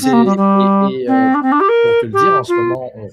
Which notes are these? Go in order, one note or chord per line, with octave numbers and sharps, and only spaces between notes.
C4
A#3
G3
G3
C4
D4
C4
D4
G4
A#4
G4
F4